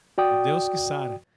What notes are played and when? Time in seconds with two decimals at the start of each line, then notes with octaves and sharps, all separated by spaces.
0.18 F#4 D5 G5 D#6